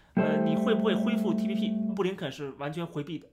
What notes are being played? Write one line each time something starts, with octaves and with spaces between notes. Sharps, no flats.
G3 A3 A4 C5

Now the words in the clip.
呃你会不会恢复 TPP？布林肯是完全回避的。